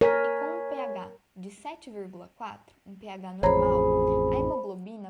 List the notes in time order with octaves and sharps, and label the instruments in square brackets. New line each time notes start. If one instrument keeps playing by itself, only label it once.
[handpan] A#4 [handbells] C#5 G#5 B6
[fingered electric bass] A1 F2 [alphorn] G#4 [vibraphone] C5 B5 [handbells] C#5 A#5